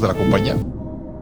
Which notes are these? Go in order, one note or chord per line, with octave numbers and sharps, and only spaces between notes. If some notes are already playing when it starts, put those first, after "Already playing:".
Already playing: G2 E3 B3 E4
A4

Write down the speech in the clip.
de la compañía.